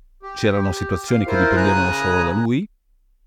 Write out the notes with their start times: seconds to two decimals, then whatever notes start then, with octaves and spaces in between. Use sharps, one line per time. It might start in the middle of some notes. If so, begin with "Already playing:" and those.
0.23 G4
1.08 F5
1.27 E4 F4 A#4 C5
1.56 C#3 G#5 A#5 D#6 F#6